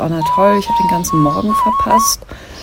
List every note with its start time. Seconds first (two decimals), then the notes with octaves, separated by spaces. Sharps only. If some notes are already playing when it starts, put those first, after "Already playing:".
0.21 A#5
0.26 B5
0.67 A#5
1.08 C#6
1.49 C#6
1.61 B5
1.73 C#6
1.90 B5
1.98 C#6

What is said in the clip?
oh na toll, ich habe den ganzen Morgen verpasst.